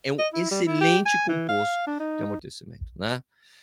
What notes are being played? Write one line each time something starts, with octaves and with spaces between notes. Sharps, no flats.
D#5
E4
G3
E4
G4
G#5
E3
F5
D4
D#4